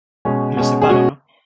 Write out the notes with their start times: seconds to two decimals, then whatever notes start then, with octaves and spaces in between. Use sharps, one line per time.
0.25 B2 G#3 C#4
0.57 B2 G#3 C#4
0.82 G#4
0.89 B2 G#3 C#4 F#4